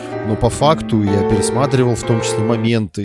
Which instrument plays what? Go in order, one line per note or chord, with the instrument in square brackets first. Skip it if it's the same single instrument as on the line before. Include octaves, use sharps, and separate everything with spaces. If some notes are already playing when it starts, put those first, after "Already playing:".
Already playing: [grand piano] A#2 C4 D4 D#4 F#4
A#2 D#4 G4
A2
A2 F#4 A4
A4
G4 A#4
A#2
A#2 C5
A#4
A4 C5
A2